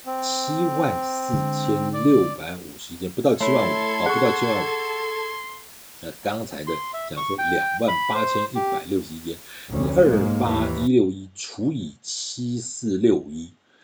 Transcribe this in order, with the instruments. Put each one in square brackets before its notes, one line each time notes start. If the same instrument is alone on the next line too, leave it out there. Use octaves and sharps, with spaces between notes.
[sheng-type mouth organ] C4
[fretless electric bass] D3 G#3
[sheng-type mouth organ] D5
[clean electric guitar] A3 E4 [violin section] A4 G#6 [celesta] C#5 [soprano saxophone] C6
[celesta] G#4 C#6 [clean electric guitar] F#5
[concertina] C6
E5
C#6
G5
B5
C5
G4
[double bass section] F1 D2 C#4
B1 G#2 G#3 A#3
D#2 E3